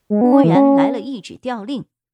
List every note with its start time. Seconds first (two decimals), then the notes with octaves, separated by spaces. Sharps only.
0.10 G#3
0.21 B3
0.33 C#4
0.44 E3
0.55 C#4